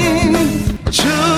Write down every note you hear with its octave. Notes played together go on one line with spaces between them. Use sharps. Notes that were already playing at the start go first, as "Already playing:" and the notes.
Already playing: G#3 C4
F4
G#2
E4
D#4
D4